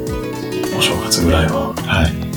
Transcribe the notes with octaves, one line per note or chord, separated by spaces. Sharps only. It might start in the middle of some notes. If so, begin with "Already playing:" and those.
Already playing: B2 F#3 A3
B4
B4
A4
F#4
E4
A2 F#3 A3 D4
C#4
D4
C#4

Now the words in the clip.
お正月ぐらいははい。